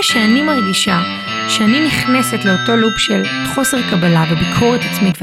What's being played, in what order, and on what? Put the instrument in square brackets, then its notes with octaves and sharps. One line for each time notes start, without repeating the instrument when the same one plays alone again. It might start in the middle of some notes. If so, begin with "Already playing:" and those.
Already playing: [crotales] E6 F7
[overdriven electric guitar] G2 [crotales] B6
[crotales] E6
[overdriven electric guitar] G2 [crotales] E6
[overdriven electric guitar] A2 [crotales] F7
[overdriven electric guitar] B2 [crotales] B6
[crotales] E6
G6
F7
[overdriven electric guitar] C3 [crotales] D7
[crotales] G6
[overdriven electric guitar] F2
[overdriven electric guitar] E2 [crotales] G6
[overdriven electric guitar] E2
E2
[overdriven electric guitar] F2 [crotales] F7
[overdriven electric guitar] F2
E2
[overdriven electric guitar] F2 [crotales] D7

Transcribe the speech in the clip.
שאני מרגישה שאני נכנסת לאותו לופ של חוסר קבלה וביקורת עצמית